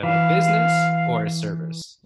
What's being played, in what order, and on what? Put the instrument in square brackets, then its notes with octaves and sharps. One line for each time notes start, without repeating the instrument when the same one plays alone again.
[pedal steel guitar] E3 [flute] F5